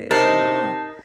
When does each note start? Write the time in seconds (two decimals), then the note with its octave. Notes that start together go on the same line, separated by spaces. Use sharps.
0.11 C3 D#4 A#4 A5 C7